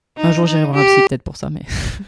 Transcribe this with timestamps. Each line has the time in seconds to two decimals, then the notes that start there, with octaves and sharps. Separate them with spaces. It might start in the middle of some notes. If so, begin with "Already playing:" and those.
0.17 D#4
0.45 D#4
0.73 G4